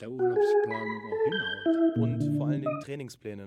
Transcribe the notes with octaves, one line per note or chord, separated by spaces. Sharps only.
F#4
G#4
B5
A4
G6
E4
A#2
D3
D#5